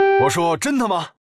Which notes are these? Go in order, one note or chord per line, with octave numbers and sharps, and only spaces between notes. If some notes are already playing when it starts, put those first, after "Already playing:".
Already playing: G4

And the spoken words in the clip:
我说真的吗？